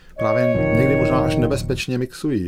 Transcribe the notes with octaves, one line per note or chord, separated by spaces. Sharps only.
C#5 D#5
D1 C3 D#3 F3